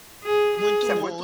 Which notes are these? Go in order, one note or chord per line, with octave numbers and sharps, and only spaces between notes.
G#4
G#4